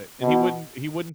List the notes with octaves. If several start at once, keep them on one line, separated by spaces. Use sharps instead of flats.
B2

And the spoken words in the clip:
it and he wouldn't he wouldn't